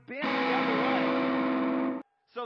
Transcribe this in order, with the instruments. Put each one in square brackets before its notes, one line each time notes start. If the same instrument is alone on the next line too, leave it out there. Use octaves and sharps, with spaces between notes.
[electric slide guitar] C4 D#4 E4 B4 C#5 G#5